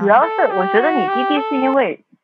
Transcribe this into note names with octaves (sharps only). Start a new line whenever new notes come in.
A4
G4
F#4
G4
A4